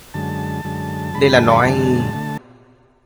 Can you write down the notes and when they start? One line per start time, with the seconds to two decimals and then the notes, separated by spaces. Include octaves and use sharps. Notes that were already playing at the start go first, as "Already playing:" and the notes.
0.14 F#2 D3 G#3 A5
0.64 F#2 D3 G#3
1.14 F#2 D3 G#3 B5
1.39 A5
1.52 B5
1.65 F#2 D3 G#3 A5
2.14 D3 A3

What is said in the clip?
Đây là nói,